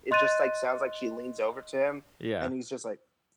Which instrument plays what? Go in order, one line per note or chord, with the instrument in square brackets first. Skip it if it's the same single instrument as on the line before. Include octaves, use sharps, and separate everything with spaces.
[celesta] D#5 C6 F#6 A6 D#7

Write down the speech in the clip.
It just like sounds like she leans over to him, Yeah, and he's just like,